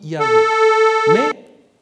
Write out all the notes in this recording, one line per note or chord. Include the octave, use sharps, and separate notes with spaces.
A4